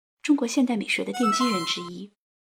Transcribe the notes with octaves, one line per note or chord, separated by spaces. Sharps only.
F#5
E6
E5
C6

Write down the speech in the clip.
中国现代美学的奠基人之一。